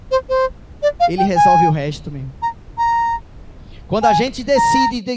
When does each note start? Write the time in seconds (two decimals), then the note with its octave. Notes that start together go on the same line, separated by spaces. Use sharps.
0.11 C5
0.29 C5
0.83 D5
1.00 F5
1.18 G5
1.36 G#5
2.42 A#5
2.78 A#5
4.02 G#5
4.56 A#5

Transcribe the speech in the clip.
Ele resolve o resto mesmo. Quando a gente decide